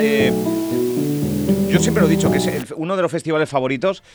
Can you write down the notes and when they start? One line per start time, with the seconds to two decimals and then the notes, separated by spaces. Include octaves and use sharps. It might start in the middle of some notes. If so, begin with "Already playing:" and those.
Already playing: A3
0.20 B1
0.45 E4
0.71 B2
0.96 D3
1.22 E1
1.48 G3
1.73 E2
1.99 G3
2.25 B1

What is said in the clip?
eh, yo, yo siempre lo he dicho, que es el- uno de los festivales favoritos.